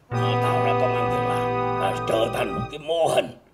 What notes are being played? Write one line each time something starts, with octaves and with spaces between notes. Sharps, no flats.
A1 A#2 B3 G4 D#6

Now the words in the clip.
à, tạo ra công an việc làm và trở thành một cái mô hình